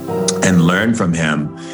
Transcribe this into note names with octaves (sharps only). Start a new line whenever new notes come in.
G2 F#3 A#4 D#5 E5 A#5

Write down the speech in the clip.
and learn from him.